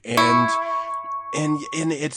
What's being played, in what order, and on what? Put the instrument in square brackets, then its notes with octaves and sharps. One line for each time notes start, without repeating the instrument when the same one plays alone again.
[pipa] E4 [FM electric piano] C#6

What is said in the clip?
and and and it's